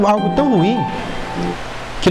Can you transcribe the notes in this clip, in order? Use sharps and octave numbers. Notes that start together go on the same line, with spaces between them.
F3 C4 G4 B4 G5
A5
G5
A5
F3 C4 F4 A4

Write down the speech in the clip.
algo tão ruim que